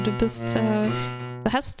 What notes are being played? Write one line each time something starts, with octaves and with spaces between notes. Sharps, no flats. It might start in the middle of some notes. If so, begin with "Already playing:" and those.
Already playing: B2
A#2
B2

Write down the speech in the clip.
du bist äh, Du hast